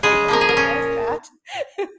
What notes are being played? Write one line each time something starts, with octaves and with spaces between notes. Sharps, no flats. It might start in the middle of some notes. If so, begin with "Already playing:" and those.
C#3 G#3 G#4
F3 A#3 A#4
G#4
A#4
A#2 C#4